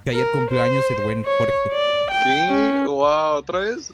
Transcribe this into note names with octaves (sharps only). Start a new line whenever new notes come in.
A#4
C5
C#5
D5
G5
C#4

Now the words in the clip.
Que ayer cumplió años el buen Jorge. ¿Qué? Wow, ¿otra vez?